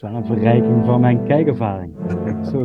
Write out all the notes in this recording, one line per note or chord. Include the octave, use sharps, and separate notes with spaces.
A#2 E3 G3 A3 B3
F#2 D#3 F3 F#3 A3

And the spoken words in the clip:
wel een verrijking van mijn kijkervaring, laat ik het zo